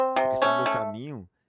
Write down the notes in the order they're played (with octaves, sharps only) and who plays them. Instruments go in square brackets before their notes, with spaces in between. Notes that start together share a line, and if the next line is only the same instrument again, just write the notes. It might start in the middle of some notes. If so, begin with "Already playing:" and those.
Already playing: [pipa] C4
C3
A3 C#4
A3